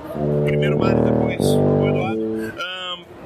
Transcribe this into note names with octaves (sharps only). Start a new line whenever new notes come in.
D2
D#1
G1
A2